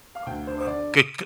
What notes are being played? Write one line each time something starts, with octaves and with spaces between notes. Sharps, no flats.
F5
D2 G5
D3 C5
C5
D3 D5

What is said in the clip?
keď,